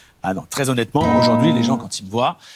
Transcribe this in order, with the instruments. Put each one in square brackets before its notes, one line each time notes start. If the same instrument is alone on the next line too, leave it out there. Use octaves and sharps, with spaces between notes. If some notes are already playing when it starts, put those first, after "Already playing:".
[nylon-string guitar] A#2 A#3 [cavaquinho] D#4 B5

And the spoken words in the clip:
ah non, très honnêtement, aujourd'hui, les gens, quand ils me voient,